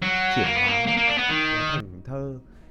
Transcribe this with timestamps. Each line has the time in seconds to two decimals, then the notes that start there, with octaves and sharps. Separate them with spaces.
0.02 F#3
0.44 A#3
0.55 B3
0.66 A#3
0.87 A#3
0.97 A#3
1.07 D4
1.18 B3
1.29 D#3